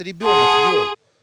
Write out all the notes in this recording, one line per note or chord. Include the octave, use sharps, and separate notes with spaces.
G#4 F#5 A5 C6